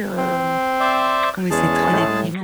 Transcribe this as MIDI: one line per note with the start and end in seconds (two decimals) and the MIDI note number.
0.18 1.32 60
0.80 1.29 72
0.80 1.29 74
0.80 1.29 76
1.51 1.91 40
1.51 2.20 56
1.51 2.15 61
1.51 2.20 68
1.51 2.20 81
1.91 2.26 45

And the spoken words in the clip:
Euh, oui, c'est très déprimant.